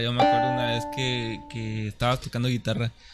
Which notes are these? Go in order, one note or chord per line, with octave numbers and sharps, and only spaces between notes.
D4 G5